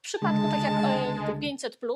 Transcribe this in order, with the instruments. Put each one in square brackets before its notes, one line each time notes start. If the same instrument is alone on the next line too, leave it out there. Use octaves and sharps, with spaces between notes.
[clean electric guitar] C#2 D3 [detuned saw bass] G#3 [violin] A5